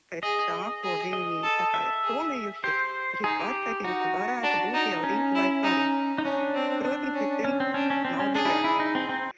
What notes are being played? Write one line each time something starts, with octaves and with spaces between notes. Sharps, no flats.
G#4 D#5
G#4
D#5
A4
E5
G#4
G4 C5
D#4 G#4
G4
D#4 F#4
D4
D#4
C#4
E4
D#4
D#4
C#4 D4
C4
D4
C#4
C#4
C4
C#4 D4
C#4
C4
C#4
D4 G#4
E4
D#4
E4
D#4
C4
C4